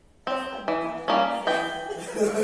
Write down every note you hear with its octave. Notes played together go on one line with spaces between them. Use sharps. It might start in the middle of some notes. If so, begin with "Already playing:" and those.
C4
E3
G3 A#3 C#4
E3 G5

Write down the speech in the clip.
Aí ele falou, botar ela até uma.